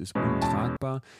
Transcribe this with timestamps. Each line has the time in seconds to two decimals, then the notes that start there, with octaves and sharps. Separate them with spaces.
0.15 E2 B2 G#3 C#4
0.42 A5